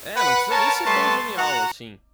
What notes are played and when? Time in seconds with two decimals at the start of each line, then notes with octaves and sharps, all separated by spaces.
0.16 B4 F#5
0.50 A#4 C#5 A5
0.85 G3 A3 B4 A5 C6 C#6
1.37 F#4 F#5 A#5